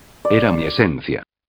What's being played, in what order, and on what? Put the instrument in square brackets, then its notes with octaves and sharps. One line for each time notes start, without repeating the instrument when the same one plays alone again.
[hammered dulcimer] D5